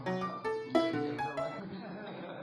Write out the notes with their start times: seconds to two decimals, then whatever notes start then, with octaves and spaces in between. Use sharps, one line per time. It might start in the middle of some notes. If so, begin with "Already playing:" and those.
0.06 F#3
0.21 D6
0.45 A4
0.75 E4
0.93 D3
1.19 G#5
1.37 E5